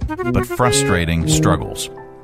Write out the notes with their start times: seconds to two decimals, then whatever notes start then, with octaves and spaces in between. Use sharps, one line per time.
0.08 D#4
0.18 F#4
0.24 B2 F4
0.37 F#4
0.49 F4
0.62 G#4
0.73 C#3
1.24 D#3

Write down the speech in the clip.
but frustrating struggles.